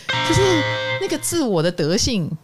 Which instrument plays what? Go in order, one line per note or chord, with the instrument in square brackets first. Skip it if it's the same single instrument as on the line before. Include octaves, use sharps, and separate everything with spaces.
[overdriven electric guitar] C5 A#5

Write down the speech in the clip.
可是那个自我的德性。